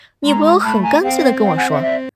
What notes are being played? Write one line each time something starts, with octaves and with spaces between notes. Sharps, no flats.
G#3 A#5 C6
A3 A5 B5
G#5 A#5
C4 F5 G5
F5 G5
F#5 G#5
E5 F#5
D5 E5